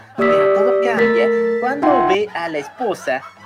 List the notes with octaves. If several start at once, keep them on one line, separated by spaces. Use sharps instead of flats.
A#3 G4 D5 D#6 E6 B6
A3 A#4 A6 B6
D#4 F4 E5 F#5 G5 C6